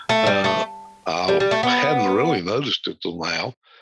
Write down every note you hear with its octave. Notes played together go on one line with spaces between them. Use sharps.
A3
G3
A3
G3
G3
A3
B3